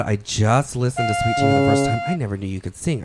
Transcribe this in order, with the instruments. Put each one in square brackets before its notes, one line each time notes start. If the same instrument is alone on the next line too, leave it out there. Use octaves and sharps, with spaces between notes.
[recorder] F5
[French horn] C#3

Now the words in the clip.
I just listened to Sweet Tea for the first time. I never knew you could sing.